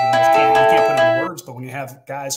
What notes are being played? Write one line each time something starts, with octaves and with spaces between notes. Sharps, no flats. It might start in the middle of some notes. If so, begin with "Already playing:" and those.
Already playing: E5 G5
E4
A4
E4
E5
E4